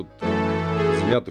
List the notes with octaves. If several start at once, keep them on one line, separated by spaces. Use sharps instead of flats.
F#2 E3 A3 A4
G#4